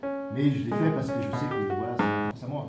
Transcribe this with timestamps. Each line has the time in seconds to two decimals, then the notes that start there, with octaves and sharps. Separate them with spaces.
0.03 C#4
0.71 G#3
1.09 C#4
1.33 B2
1.51 G4
1.70 F#4
1.99 G#2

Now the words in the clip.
Mais je l'ai fait parce que je sais que voilà, c'est ma